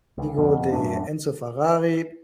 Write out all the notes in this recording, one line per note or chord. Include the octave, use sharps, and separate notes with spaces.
C#2
F2 B2
E1 F#2 A2 D4